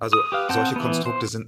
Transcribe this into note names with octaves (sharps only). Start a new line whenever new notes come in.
D#6
G4 B4 F5
C4 F#5 A5 G6
E3 B3
C5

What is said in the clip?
also solche Konstrukte sind